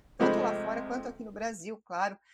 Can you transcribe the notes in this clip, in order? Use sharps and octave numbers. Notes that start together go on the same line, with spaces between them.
C3 F3 G#3 A3 C5 B5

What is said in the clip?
tanto lá fora quanto aqui no Brasil, claro.